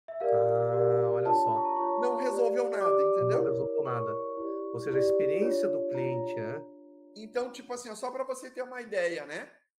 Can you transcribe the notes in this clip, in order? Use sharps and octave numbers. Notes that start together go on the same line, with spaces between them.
E5
G4 A#4 D5 F5
G4 A#4 D5
D4 F4 C#5 A5
A#5
C#6
A#5
D4 F4 C#5 C#6
G4 D5
G4 D5 D6
E4 A#4 C#5
E4 A#4 C#5 C#6
E4 G4 D5
E4 G4 D5
D4 F4 C#5
D4 F4 C#5 A#5
D4